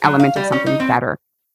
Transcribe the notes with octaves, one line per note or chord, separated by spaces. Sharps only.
F#3
F5
G3
C#4
D#4
C4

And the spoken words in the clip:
element of something better.